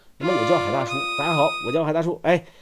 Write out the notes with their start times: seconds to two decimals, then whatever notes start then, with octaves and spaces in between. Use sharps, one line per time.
0.21 F4 D5
0.88 D#6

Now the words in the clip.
那么我叫海大叔，大家好，我叫海大叔，哎，